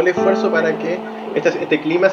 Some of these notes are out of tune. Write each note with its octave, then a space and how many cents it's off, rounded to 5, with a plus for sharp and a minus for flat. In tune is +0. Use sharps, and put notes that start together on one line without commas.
A3 +0 G4 +5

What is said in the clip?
el esfuerzo para que este, este clima